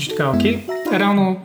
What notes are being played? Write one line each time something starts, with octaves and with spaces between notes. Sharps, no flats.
D#4 F#4 A4
F#2 G#3 B3 E4 E5
F#4 E5 A#5 A#6
D#4 F4 D5 F5 B5 C6